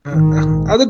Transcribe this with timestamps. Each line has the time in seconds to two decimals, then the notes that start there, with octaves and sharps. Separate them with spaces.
0.12 A#1 G#2 D#3